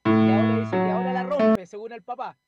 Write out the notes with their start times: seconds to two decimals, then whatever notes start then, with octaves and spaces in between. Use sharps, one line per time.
0.05 A2
0.72 F#3
1.39 A3